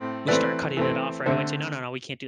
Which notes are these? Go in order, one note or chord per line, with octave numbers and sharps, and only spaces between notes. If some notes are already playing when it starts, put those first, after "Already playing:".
Already playing: A2 A3 C4
E3 A3 C4 B4 D5
E3 A3 C4
D3 A3 C4 C5 E5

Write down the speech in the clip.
we start cutting it off right away and say, no, no, no, we can't do